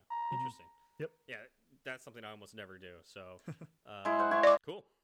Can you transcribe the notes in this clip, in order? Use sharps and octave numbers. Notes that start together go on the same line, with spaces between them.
A#5
G#3 E4
C5 F#5
E4 G#5 C#6
D5 D6